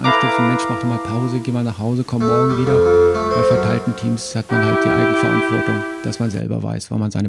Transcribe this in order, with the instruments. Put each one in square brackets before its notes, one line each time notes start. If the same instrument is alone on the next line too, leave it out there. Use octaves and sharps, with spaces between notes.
[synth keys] E4 A4 B4 F5 A#5 D6
[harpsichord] A3
G3
F2
F2
A3
C4
F#2
[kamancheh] E4 G4